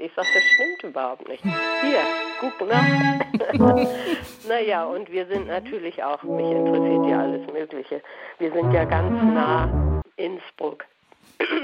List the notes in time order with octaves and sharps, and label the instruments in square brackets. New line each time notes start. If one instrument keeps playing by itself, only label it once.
[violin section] B6
E4 A4 E6
[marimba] D3 E3 B3 [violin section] C#4 G#5 B6
[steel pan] A3 B3
[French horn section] E3 C#4
[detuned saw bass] B2
E2
F#2
A#3
A3
B3
B2
A#1
D2
D#2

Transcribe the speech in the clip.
Ich sage, das stimmt überhaupt nicht. Hm. Hier, guck nach. naja, und wir sind natürlich auch, mich interessiert ja alles Mögliche. Wir sind ja ganz nah Innsbruck.